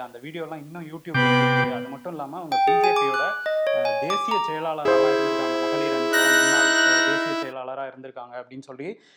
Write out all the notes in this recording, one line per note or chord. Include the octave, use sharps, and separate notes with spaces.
C3 B3 G5 B5 D6
G5
G#4
G#5
D6
F#6
D#5
C#5
G#5
D6
A#5
E4 G#4 C5
D#4 F#6 A#6